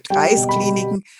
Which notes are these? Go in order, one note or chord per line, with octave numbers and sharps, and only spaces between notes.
G3 G5
B2
B5
G3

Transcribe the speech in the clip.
Kreiskliniken